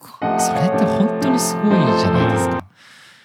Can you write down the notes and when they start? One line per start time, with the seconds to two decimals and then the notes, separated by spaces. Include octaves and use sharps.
0.22 C3 F3 A3 D#5 F#5
0.39 D#5 F#5
0.55 C#5 F5
0.72 C3 F3 A3
1.21 C3 F3 A3
1.70 C3 F3 A3 C5 D#5
1.86 A4 C5
2.03 A4 C5
2.14 C5
2.20 A#2 F3 C4 A#4
2.36 A#4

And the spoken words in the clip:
それって本当にすごいじゃないですか。